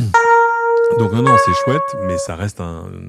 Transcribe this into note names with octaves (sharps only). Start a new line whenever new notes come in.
A#4
C#5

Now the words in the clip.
Donc non, non, c'est chouette, mais ça reste un,